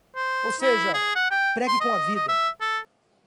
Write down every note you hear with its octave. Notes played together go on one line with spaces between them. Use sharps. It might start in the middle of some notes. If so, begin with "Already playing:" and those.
C5
E4
G#4
F#5
G5
C6
D#5
D#5
E5
A4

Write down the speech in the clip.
Ou seja, pregue com a vida.